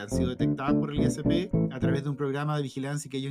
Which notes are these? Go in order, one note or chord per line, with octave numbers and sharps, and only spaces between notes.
F1 F2 C3
D2 D3 A3 D4
D2 D3 A3 D4
C2 B2 A3 D4
C2 B2 A3 D4
A1 A2 E3 A3
A1 A2 E3 A3